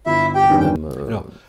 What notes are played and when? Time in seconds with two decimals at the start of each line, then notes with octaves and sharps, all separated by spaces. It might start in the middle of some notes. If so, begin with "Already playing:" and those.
0.06 G1 E4 E5
0.35 G4 G5
0.50 G2 D#3 G3 C#4
0.60 G5